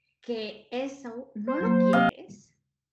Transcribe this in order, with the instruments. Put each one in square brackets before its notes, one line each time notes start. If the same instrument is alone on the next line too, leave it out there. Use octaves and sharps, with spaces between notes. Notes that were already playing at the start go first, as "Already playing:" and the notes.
[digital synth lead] C5
[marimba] F#3 A#3
[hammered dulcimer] C3 D#5 F5